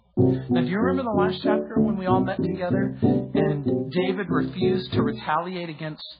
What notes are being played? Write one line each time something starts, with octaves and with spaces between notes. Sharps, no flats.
C2 C3 F#3
B2 F#3 B3
F#2 F#3 C4
F#2 D3 F#3
F#3 A3 D4 F#4
D2 D3 A3
C2 B2 F#3
F#2 E3 G3
D2 C3 G3 C4 G4
D2 C3 G3 B3 D4
D2 D3 G3 D4 G4
B2 F#3 C4 G4
F#3 C4 F#4
C2 C3 E3
D2 C3 F#3 C4 F#4
C2 B2 A3